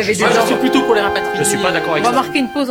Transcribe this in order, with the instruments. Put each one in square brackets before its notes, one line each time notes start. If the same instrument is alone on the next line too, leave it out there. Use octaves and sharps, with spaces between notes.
[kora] F3 B3 [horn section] F4 [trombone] G#4 [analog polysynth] G5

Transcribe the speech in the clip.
je, suis plutôt pour les rapatrier. Je suis pas d'accord avec ça. On va marquer une pause.